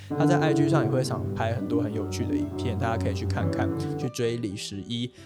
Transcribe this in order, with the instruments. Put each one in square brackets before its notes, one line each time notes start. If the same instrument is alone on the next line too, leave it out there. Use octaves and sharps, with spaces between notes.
[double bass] D3 [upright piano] D4
[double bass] C#3 [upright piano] E4
[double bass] B2
G2
[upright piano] D4
[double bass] F#2
[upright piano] D4
[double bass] F#2
[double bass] F#2 [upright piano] C#4
[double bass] G2
[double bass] E3 [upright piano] C#4
[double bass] D3